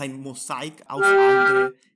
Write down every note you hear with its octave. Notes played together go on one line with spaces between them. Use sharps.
G4 F6